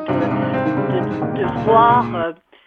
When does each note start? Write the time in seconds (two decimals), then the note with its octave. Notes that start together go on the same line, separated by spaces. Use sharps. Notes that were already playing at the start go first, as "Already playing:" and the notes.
Already playing: D#4
0.08 G2 C3
0.20 G#2
0.31 G#2 C3
0.42 G#2
0.54 G#2 C4
0.65 D#3
0.76 C#3 G3
0.88 C3
0.99 G#2 G#3
1.11 G#2
1.21 A#2 D#3
1.33 C3
1.44 C#2 A#2
1.56 A#2
1.67 C#3 G#3
1.78 D#3
1.90 A#2